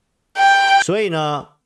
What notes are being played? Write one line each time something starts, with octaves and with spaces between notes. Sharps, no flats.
G5